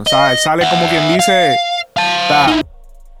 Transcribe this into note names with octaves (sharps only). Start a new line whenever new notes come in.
D#5
E5 F#5
F5
F5 A5
D#4 E4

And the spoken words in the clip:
O sea, él sale como quien dice. O sea,